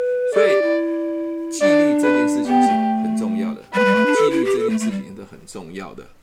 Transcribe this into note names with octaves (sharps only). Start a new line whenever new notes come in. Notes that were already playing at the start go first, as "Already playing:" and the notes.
Already playing: B4
A4 D5
G4
E4
D4 D5
B4
B3 G4
A3
G3 B4
A3
G3
A3
D4
A4
E4
G4
A4
A3
A3
G3